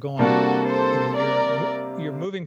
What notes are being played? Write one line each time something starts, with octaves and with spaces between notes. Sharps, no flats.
C3 G3 A#3 D4 F#4 A4
A4 C5
A#4 D5